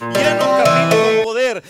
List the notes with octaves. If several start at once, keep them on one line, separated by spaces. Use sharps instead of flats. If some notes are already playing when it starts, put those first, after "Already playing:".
Already playing: A#2
G3
C4
E3
A3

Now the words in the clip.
Lleno camino con poder.